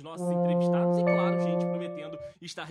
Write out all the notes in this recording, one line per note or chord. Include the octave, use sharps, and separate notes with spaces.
F3
D5 C#7